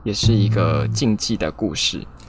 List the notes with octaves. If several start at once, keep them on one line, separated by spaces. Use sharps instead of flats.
A2 F3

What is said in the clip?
也是一个禁忌的故事。